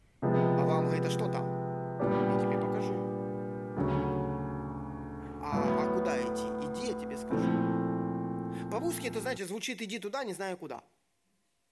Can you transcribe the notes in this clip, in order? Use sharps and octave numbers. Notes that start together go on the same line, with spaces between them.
C3 F3 G#3 B3
A#2 G3 B3 D4 G4
D2 C#3 F#3
A2 F#3 B3
A#2 F3 A3 C4 E4